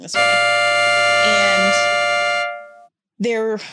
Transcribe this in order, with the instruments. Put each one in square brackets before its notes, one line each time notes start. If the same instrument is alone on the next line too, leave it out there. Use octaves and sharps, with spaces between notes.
[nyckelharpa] D5 F5